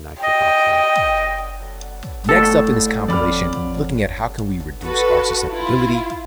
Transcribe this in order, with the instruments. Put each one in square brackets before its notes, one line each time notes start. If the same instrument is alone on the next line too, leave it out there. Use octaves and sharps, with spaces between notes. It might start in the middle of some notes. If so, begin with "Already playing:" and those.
[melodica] D#5 [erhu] G5
[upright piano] G1 A2 [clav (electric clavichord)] A4
[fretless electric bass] F2 [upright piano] D5 B5 F6
[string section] F#4 A4 B4
E4 F4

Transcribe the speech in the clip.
nitric oxide. Next up in this compilation, looking at how can we reduce our susceptibility